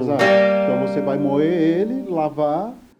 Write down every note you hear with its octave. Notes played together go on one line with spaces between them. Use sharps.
G3 A#3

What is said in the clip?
Exato. Então você vai moer ele, lavar